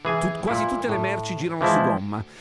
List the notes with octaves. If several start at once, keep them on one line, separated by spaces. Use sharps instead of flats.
E3 G#4 G#5
A#2 E4
A2
E3 F3 G#3 E4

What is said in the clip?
tut- quasi tutte le merci girano su gomma.